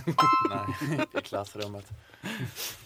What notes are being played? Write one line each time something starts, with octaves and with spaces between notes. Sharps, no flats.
C6 E6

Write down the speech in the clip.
nej, i klassrummet.